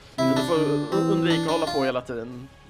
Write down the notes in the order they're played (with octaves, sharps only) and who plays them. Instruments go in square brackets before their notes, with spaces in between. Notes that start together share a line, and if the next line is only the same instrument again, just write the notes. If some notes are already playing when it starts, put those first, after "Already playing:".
[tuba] C3 [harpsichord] E4
[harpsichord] D4
[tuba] D3
[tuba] E3 [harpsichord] C4
[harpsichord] D4
D4
F4